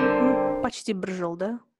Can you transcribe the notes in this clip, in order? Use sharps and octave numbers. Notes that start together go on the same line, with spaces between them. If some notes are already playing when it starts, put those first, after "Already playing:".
Already playing: D3 G3 C4 A#4 C5